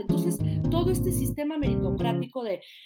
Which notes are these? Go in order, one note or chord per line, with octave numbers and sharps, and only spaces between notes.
E3 F3 G#3 C#4
D2 G#2 D#3
G#1 A#2 D3 C4
A#1 D#2 C3 G3
C#3 F3